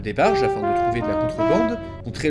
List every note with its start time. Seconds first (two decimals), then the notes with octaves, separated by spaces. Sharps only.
0.25 G4
0.63 F4
1.01 D#4
1.39 E4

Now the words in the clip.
des barges afin de trouver de la contrebande, contrer